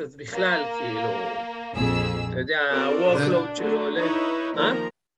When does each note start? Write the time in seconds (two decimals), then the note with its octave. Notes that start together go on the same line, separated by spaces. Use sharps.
0.34 A#3
1.75 A#1 F2 G#4 E6
2.70 C4 F#4 A4 A#4 D5
3.05 D4
3.58 D3 F#3 A3
3.97 D#4 E4 B4 C#5
4.56 D#3 F3 A#3 A#4 A#5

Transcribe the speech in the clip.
אז בכלל, כאילו, אתה יודע, ה-workload שלו עולה. מה?